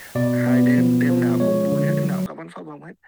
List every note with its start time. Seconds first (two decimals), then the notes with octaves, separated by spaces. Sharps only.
0.15 B2 D5
0.46 B3
0.78 F3
1.09 F3
1.40 G#3 C#5
1.72 D3
2.03 F#3